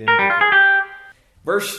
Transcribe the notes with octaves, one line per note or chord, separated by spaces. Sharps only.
A#4
G3
F4
G#4
G4